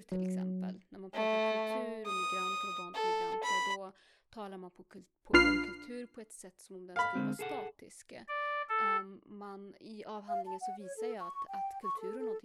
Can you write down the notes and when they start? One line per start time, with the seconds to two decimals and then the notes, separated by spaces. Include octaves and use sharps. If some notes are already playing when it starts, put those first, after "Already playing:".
0.12 F#3
1.14 A3
2.06 D#6
2.94 A4
3.43 B5
5.33 A#1 D4 F4 B4 F6 C7
6.96 F5 B5
7.15 D3 G#3 C4
7.39 G#4 A4 F#5
8.28 D5
8.69 A4
10.28 F5
10.45 A5
10.60 F#5
10.80 C#5
10.97 A4
11.19 C#6
11.48 G5
11.82 C#6
11.99 A4
12.18 A4